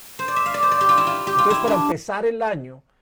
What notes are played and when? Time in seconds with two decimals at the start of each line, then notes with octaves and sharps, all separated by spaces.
0.19 C5
0.28 D5
0.36 E5
0.46 F5
0.54 D5
0.63 C5
0.72 D5
0.81 G4
0.89 F4
0.98 E4
1.07 F4
1.27 G4
1.38 F4
1.50 E4
1.67 D4